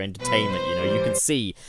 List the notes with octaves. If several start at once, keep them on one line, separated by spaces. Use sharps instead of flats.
B2 F#3 B4
C5
G#2 E3 G3